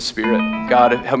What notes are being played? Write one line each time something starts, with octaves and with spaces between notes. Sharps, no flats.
A3 B4
D#5
E4
C4
B4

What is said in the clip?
Spirit. God, help